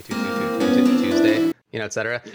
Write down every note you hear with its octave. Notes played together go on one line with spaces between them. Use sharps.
G#2 A#3 C4
E3
G#2 B3 C#4
E3 C4 D4
G#2 D4 E4
E4 F#4
E3